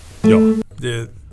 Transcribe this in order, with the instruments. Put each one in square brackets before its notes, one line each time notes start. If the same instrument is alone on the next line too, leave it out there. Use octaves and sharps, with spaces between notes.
[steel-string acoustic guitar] A3